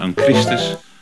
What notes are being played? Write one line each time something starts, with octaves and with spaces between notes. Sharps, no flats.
G#4 A4 C#5
A2 A3 F#4 A#4 B4 A5
F3 D#5 F5
E3 G3